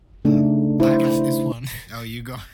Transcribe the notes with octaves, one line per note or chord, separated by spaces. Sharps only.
C#3 A3 D4 D#4
E4 C5